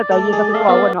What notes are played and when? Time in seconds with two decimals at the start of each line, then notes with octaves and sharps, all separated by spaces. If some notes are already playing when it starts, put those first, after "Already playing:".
Already playing: D5
0.11 A3 A4
0.33 G#3 G#4
0.54 A3 F5
0.68 B3 D5